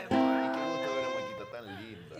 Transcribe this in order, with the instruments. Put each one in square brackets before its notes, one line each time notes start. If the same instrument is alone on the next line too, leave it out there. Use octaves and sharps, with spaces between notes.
[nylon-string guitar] C4 E4 [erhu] A#4
[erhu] C5